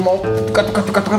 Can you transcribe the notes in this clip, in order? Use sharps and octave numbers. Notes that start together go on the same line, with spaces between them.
A2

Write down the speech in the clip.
mal.